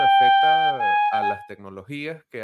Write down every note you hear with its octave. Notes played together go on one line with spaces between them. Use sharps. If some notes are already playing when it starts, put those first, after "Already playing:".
Already playing: G5
G#5
G5
G#5